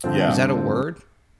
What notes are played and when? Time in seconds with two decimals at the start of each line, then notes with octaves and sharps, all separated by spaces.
0.04 G2 D3 F3 C4
0.54 G2 D3 F3 C4